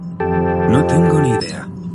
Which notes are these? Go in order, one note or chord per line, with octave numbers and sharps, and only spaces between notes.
F2 G4 A4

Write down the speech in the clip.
No tengo ni idea.